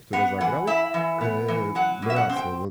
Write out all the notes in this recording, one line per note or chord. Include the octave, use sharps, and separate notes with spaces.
B3 F#5
E3 F#5
E4 E5
E3
B3
E3
F#3 F#5
B2
E5
F#5
C4
G5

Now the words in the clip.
które zagrał, no jasne, no